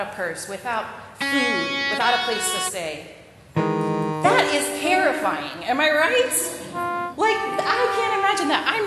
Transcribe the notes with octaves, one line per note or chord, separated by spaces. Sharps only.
C#4
F#4
D#3 E3 G#3
D4 G4
D#4
F4
G4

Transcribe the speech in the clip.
a purse, without food, without a place to stay. That is terrifying. Am I right? Like, I can't imagine that. I'm